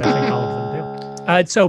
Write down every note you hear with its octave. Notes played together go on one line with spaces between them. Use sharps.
C#2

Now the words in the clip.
I think all of them do. Uh, so